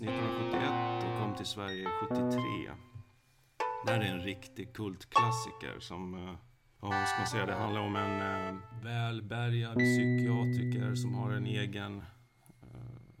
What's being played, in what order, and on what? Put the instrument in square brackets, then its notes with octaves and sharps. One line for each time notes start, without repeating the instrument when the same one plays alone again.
[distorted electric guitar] A#2 [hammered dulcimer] C4
[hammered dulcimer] C4 F#4
[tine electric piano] A#6
A4
B2
C6
[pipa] A4 B4
C4
A4 A5 C#6
[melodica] G4 F#5 A5 B5
D4
F#3 A#3 F#5
G#5
A4 E5
[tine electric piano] B2 B6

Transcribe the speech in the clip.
1971 och kom till Sverige 73. Det här är en riktig kultklassiker som, eh, ja vad ska man säga, det handlar om en eh, välbärgad psykiatriker som har en egen eh,